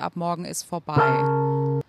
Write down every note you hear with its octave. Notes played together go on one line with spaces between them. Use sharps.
C#3 A#4 E5 A5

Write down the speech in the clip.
ab morgen ist vorbei.